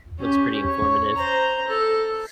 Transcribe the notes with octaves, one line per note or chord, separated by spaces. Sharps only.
C#4 G4
C#5
C5 A#5
A4